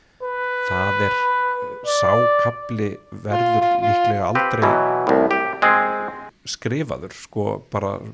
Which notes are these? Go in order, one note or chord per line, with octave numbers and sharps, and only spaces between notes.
B4
D5
F4
F4
F4
C4 G4 B4
B2 E3 F#3
C2 A2
G4
G#3 C4 G#4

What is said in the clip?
Það er uh, sákabli verður líklega aldrei uh, skrifaður sko bara